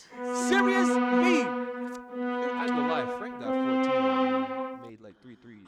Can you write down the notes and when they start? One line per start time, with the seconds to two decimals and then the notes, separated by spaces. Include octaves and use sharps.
0.13 B3
2.12 B3
3.45 C4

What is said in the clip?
Serious B. I ain't gonna lie. Frank got 14 right now. Made like three threes.